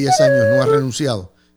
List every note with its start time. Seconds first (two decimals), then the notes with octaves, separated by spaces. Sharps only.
0.08 F#5
0.18 D#5
0.27 C#5
0.65 A4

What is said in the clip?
10 años no ha renunciado